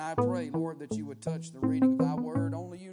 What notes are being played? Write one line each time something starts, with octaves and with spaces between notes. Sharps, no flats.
A2 B3
E3
A2
E3
A2 C4
C4
E3 C4
B3
A2 C#4